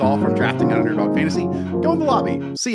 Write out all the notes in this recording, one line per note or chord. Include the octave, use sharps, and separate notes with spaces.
G#2
F#3 A#3
C3
D#3 F#3 C#4 F4
D#3
G#3 C4 D#4
F#2
C#3 F#3 C#4 F4
F#2
F3 A#3 F4
C#3
F3 A#3 C#4 F4
C#3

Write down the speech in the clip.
off from drafting an underdog fantasy, go in the lobby, see